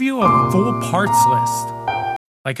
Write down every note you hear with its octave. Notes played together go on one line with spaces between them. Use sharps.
D6
C2 A#2 C6
A#5
G5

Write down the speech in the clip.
you a full parts list like